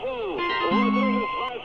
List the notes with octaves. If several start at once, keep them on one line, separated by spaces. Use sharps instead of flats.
F4 G#4 C6
G4 A#4
F4 G#4
G#3 C4 C6
C#6
C#6
C6